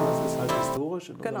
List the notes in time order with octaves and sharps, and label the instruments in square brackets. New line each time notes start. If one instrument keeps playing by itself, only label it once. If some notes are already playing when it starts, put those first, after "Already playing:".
Already playing: [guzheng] C3 E3 A3 C4 D#4
G3 C4 E4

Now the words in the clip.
So. Das ist halt historisch in genau.